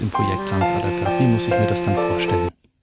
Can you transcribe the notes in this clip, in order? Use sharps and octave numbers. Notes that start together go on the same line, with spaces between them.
F3 G5 C6
G3
F3 F5 A5
F3
F3 D5 G5
C5 F5
F5
A4 D5
A4